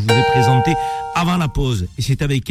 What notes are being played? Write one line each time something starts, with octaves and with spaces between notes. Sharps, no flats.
A#4 G5